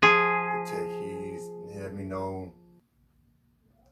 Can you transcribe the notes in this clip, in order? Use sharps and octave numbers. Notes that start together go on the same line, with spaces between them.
F3 G#4